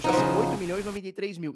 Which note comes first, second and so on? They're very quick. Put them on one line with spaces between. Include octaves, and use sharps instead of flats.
D#4 F#3 F3 C#3